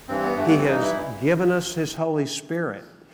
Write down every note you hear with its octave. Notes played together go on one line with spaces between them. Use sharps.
G2 E3 C4
B3
G2 E3 A3
B3
C4
G2 E3 D#4
E4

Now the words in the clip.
He has given us His Holy Spirit,